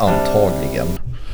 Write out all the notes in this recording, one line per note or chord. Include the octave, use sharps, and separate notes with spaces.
C3 G3 D4